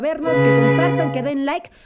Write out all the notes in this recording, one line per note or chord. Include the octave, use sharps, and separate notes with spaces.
C#3 B4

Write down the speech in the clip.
vernos, que compartan, que den like,